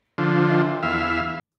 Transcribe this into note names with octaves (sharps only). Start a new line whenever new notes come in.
D3 F3
E2 E5 F5